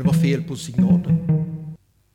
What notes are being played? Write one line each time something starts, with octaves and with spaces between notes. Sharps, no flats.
F3
E3
F#3
F3
E3
D#3